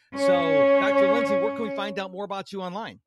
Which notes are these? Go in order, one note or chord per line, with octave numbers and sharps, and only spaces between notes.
C#4 C#5